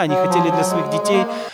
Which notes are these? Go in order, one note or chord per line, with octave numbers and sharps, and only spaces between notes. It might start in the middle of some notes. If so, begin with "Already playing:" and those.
F#3
F3
F#3
G#3
G#3
G#3
A#3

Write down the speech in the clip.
Они хотели для своих детей